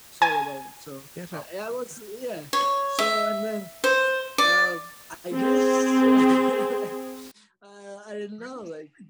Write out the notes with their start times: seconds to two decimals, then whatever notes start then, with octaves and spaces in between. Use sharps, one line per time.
0.22 G#5
2.53 C#5
2.99 E5
3.84 C5
4.38 D5
5.33 C4 G#4